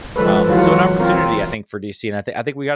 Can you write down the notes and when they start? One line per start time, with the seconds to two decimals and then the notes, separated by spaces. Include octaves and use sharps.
0.16 F3 G#3 A4 B4
0.48 E3 F#3 F4 F#4
0.99 C4 F4 A#4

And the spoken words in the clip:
Um, so an opportunity, I think, for DC, and I think I think we got